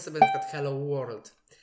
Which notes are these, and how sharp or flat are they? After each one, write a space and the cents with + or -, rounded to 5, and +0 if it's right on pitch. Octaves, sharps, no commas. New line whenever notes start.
G5 -10